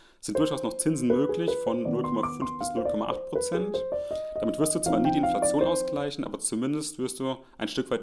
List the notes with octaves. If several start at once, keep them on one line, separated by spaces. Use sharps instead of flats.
C5
B4
G#4
B4
C5
D#3 B3 D#4 D5
C6
D6
C6
F5
C5
D5
C5
B4
G#4
C5
D5
D#5
D#5
D#5
F3 C4 D#4 F5
G5
F5
D5
C5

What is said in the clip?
sind durchaus noch Zinsen möglich von 0,5 bis 0,8 Prozent. Damit wirst du zwar nie die Inflation ausgleichen, aber zumindest wirst du ein Stück weit